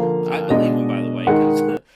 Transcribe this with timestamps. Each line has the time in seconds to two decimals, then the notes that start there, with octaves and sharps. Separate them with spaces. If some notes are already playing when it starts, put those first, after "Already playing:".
Already playing: D3 F3 A#3 F5
0.50 B2 G#3 D4 D#5
1.27 D#3 G#3 D#4 F#5